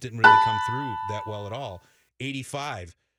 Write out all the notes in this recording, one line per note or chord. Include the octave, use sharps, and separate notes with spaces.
A5 B5 F#6